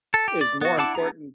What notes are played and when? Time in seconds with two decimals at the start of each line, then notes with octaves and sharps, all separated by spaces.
0.14 A4
0.28 G4
0.41 D5
0.61 B3 F#4
0.77 D4 E4 F#5 A5 D6
0.95 B3 D4 G#4 A#5